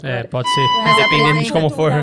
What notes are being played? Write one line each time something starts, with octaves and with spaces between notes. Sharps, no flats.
B5
C6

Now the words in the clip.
É, Agora. pode ser, Mas dependendo de como for.